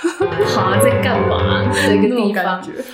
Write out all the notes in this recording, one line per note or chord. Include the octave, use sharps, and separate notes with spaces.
F3
E3
B2 D3
B2
A2
G2
F2
G2
F2
G2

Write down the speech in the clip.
好啊，在干嘛的一个地方，感觉。